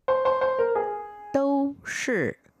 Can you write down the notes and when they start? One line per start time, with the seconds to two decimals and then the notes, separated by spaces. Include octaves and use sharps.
0.08 C5
0.25 C5
0.41 C5
0.59 A#4
0.75 G#4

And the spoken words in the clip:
Đâu sự